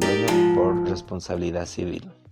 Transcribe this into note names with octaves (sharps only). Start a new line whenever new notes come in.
D#4 G4 A#4 D5
G#2 F3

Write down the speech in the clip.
dueño por responsabilidad civil.